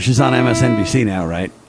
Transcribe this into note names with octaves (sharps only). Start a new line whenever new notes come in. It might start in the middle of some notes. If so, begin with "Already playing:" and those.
E4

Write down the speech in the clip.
She's on MSNBC now, right?